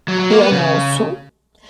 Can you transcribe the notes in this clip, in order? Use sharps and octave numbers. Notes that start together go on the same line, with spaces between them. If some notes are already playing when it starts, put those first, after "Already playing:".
F#3
F#3
A#3
B3
C#3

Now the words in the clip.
do almoço